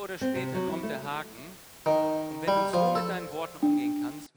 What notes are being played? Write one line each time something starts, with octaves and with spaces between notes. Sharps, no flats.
C4
C3
F#3
E4
A3
D#3
G3
F3
A4
D4